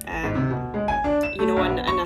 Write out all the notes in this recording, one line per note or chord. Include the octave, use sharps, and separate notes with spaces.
G#2
C3
B2
G#3
G#5
D4
E7
A3
A#1
B3
C#6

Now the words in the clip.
Um, you know, and, and I